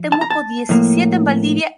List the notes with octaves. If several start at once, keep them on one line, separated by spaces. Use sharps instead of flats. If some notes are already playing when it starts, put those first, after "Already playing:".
Already playing: F3
A5
A#5
A5
A2 F3 A#3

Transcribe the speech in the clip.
Temuco, 17 en Valdivia